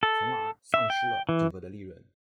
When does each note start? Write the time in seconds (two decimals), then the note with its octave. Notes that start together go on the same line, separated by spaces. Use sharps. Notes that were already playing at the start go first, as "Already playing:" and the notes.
0.03 A4
0.74 E5
0.90 G5
1.29 E3